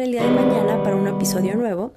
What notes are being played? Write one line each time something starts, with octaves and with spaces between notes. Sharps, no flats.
C2 D#3 G3 G#3 B3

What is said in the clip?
el día de mañana para un episodio nuevo